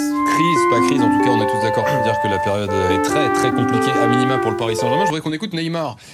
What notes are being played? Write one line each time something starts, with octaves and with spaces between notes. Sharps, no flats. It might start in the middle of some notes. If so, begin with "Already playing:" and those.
Already playing: D4
C6
F4
C4
D4 A5
G4
C5 A5
C5
C5
D5
A4 C5
D4
F4 G4
D4
C4 G4
A4
D4
F4
A4
C5 A5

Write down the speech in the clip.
crise, pas crise, en tout cas, on est tous d'accord pour dire que la période est très très compliquée, à minima pour le Paris Saint-Germain. Je voudrais qu'on écoute Neymar.